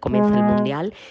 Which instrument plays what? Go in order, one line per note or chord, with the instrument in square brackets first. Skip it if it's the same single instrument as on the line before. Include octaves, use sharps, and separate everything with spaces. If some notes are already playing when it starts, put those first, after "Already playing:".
[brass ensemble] G#3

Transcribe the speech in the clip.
comience el mundial